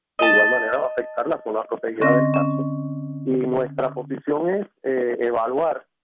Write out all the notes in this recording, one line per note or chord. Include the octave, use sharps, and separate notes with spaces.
D#5 A5
D3 C4 C#4 D#5 A#6
C#4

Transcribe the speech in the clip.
de igual manera va a afectar la zona protegida del caso. Y nuestra posición es eh, evaluar